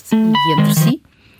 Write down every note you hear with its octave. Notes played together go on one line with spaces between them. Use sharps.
A3
B5
D#3 G#3
D#3 F3